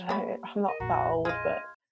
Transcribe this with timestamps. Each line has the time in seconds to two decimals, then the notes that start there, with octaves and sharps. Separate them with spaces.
0.09 A#3 G4 C#5 B5
0.68 A#4 D#5
0.80 A#1 F2 A#2 F#4 F#5 A#5
1.25 G#3 F4 D#5 C6 F6 G#6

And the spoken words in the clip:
I'm not that old, but